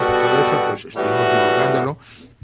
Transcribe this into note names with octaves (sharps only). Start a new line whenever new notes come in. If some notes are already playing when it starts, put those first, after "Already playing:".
Already playing: B2 G3 B3 F#4 A4
A2 E3 G3 B3 F#4